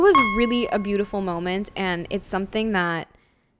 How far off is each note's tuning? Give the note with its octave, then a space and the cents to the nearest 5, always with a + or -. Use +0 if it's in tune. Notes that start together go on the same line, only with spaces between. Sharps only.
C#6 -35